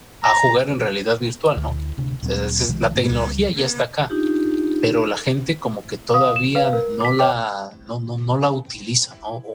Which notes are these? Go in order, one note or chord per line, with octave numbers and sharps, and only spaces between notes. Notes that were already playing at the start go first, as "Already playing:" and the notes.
A#5
D2
D1 D2 C3 D4
D2 A#2 F#3 C4
B1 D#3 F3 G#3
G#2 A#3
C#2 G3
D4 D#4 F4 G4
F5 D#6
E7
B4 F5
A#4
D6 B6
C#5 G5 D6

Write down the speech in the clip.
a jugar en realidad virtual, ¿no? la tecnología ya está acá, pero la gente como que todavía no la, no, no, no la utiliza, ¿no?